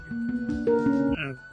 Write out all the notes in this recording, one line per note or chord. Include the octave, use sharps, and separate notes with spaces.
A#3
A#3 B3
A#3 D4
A#3 A#4
D3 C#4